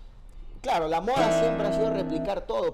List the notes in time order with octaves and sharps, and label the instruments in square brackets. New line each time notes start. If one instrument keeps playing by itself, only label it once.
[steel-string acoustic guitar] E3 C4 D4 D#4 A#4 E5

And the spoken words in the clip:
Claro, la moda siempre ha sido replicar todo,